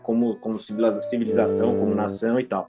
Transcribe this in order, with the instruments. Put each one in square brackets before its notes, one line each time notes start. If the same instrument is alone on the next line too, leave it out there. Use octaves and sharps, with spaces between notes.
[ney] D5
[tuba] G2 [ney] A4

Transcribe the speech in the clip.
Como, como civilização, como nação e tal.